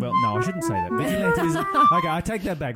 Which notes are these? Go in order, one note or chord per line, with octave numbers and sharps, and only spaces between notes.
C6
F#4
E5
E4
A5
F#4
D#5
A#4
E4
G4
D6
C6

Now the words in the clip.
Well, no, I shouldn't say that. Vigilantism. okay, I take that back.